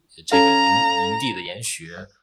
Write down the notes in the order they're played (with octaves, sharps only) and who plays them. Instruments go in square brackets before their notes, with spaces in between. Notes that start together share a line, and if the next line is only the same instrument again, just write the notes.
[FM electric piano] C#4 A4 F5 [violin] A#5